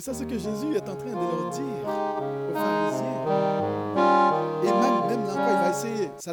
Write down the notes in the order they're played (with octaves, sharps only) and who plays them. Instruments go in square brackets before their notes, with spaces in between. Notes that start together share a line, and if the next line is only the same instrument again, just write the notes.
[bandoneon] D#2
C#3 G#3
C#3
F3 A#3 F4
C#3
G#3 D#4 G4
C#3
G#3 D#4
C3
D#3 G3
G#2
G3 C#4 F4
D#3
G3 A#3 F4
C#3
G3 C#4
C#3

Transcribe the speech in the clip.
c'est ce que Jésus est en train de leur dire aux pharisiens. Et même, même là encore, il va essayer. Ça